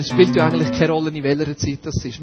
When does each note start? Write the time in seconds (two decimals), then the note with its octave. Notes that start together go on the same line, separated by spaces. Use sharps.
0.10 B2 D3
0.27 C3
0.39 B2 D3
0.51 B2
0.63 A2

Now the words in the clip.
Es spielt ja eigentlich keine Rolle, in welcher Zeit das ist.